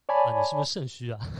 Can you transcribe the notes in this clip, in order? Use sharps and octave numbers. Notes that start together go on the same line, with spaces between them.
C#5 D5 G#5 A5 B5